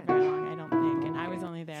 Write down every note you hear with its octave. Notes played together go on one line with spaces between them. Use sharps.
F#4
E4